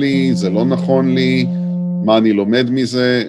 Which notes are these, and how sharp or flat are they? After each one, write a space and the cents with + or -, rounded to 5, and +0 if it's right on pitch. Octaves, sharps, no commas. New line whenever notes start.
F3 +25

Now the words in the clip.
לי, זה לא נכון לי, מה אני לומד מזה,